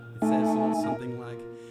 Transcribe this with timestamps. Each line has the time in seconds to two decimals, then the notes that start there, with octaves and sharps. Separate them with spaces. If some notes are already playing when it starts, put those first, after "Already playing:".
0.22 A3 D#4 E5 G#5